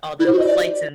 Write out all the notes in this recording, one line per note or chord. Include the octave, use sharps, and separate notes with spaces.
E4
C5
F#4
D#5
D5